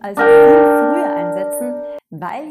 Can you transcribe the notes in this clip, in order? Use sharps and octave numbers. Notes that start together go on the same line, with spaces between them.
D4 A#4 G5